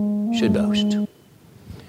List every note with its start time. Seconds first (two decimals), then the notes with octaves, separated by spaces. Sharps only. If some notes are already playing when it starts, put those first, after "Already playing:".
Already playing: G#3
0.26 A#3
0.39 A3
0.52 G#3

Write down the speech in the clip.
should boast.